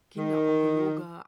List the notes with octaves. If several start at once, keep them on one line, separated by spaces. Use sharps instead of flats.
D#3